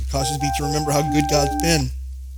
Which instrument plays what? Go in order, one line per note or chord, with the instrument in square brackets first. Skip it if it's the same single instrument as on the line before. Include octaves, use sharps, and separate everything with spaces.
[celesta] A#4 [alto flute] G5
[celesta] F5 C6 [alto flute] G5
[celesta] A#4 [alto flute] G5
[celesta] F5 C6
D4
G#4 D5
D4